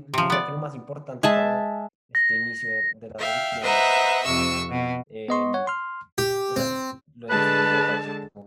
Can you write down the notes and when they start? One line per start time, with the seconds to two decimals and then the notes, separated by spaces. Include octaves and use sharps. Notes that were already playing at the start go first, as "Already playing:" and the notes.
0.14 C3 F3
0.30 B3 D5
1.23 G#3 G#4 E5 A5
2.15 A#6
3.18 E5 F5 G5
3.62 B4 C5 D#5 E5 F#5 A#5
4.23 F2 C3 C#6 E6
4.70 B2
5.29 B3 D#5 C6 C#6
5.54 C#5 F#5
5.67 C6 F6
6.18 G4
6.56 C4
7.29 D3 G#3 B4 A5